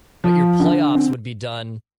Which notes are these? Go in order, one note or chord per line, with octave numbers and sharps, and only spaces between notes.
F3
D3
C4